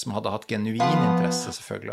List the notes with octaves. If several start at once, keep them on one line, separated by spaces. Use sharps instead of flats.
F3 B3 B4 F5 F#5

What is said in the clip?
som hadde hatt genuin interesse selvfølgelig